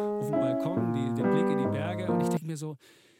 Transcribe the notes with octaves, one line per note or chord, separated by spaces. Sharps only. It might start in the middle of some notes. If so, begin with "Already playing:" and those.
Already playing: G#3
C#4 E4
A#2
G3 B3
G#2
F3 A#3